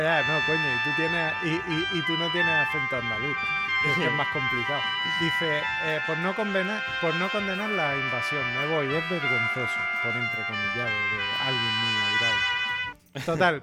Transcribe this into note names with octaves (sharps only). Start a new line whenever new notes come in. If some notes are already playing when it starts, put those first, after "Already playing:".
Already playing: B3 E4 G4
A5
G5
B5
C4 G4 A5
C6
C6
D6
C6
B5
C6
B5
C4 F4
A5
A5
C5
B3 E4 G4 D5
E5
F5
F5
C4 G4 F5
D5
C5
B4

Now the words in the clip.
ya, no, coño. Y tú tienes y, tú no tienes acento andaluz, que es, más complicado. Dice, eh, por, no condenar, por no condenar la invasión, me voy, es vergonzoso. Pone entrecomillado de alguien muy airado. Total,